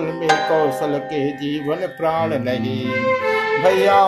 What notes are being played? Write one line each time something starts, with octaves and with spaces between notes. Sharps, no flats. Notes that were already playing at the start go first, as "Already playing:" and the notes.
G#3 G5
A2
A2
C5
A4
B4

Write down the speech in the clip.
में कौशल के जीवन प्राण नहीं। भैया